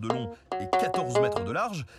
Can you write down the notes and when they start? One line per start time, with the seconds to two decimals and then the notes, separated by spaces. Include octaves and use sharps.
0.10 A#3
0.52 F#3
0.73 F#3
0.94 F#3
1.15 G#3
1.36 A#3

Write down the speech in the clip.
de long et 14 mètres de large,